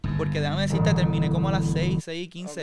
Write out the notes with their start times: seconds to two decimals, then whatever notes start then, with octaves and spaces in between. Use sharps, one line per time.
0.04 G1 G2
0.70 E1 A1